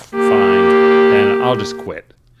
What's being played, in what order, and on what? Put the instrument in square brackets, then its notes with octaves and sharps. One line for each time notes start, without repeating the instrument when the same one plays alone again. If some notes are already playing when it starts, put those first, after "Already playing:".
[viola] A#3 G4